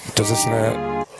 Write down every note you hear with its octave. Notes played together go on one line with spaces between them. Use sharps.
D#2 D3 G3 D#4 G4
F4 G#4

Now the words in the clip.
das ist eine